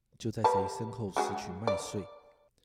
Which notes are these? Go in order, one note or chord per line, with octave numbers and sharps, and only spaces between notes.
G3 B4 A5
G#3 F#4 G#4
D5